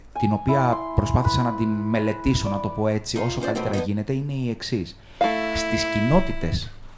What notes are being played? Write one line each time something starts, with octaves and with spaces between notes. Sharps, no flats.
G#5
E4
C6
B4
D5
D#4 F4 F5
C#4 F4 C5 D5
A2 D#3 E3 C4 F#4
D3 A#3 B3 D#4
A3 E4 F5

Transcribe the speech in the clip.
την οποία προσπάθησα να την μελετήσω, να το πω έτσι, όσο καλύτερα γίνεται, είναι η εξής. Στις κοινότητες,